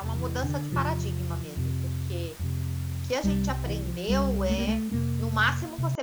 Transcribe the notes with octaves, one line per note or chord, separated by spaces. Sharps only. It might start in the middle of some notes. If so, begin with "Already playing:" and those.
Already playing: E2 C3
E3
D3
E2 C3 F3
F2 C3
F2 C3
C2 C3 G3
E3
F3
C2 C3 G3
A3
A#3
A3
F2 C3 A#3
C3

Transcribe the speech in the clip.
uma mudança de paradigma mesmo, porque o que a gente aprendeu é, no máximo, você